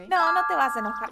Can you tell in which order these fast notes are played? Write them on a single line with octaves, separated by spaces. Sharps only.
G#6 A5 D6 F6